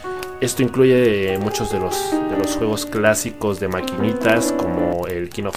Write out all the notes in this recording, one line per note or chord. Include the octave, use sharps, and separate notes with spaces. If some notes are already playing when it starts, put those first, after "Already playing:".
F#4
G4
G4
G#4
G#4
G4
D#4
D4
C4
B3
E4
C#4
D4
D4